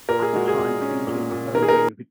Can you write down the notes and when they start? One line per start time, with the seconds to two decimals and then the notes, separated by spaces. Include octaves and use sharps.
0.09 A#2 A#4
0.22 G#4
0.33 G#3 F#4
0.48 G#4
0.58 A#2
0.82 C#4
1.07 A#2
1.31 A#2
1.55 D#3 A#4
1.63 G#4
1.68 A#4